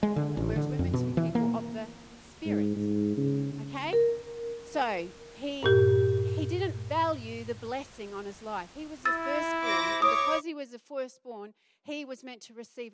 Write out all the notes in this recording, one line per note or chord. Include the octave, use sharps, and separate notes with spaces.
G#3
D3
A1
D3
F2
B2
E3
A#3
G#2
G#2
C#3
A#4
G2 A#2 G4
E4 E6 A6
C5 D6 A#6
C#5 D6 D#6